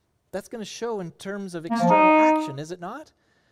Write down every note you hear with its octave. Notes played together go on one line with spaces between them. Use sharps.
A#3
F3
D#4